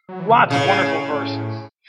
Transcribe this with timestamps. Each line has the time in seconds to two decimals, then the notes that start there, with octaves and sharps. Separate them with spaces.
0.09 F#3
0.20 E3
0.29 C#3
0.40 B2
0.50 A2 C#3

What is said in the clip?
Lots of wonderful verses.